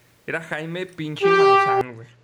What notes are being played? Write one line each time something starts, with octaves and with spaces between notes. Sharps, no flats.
G4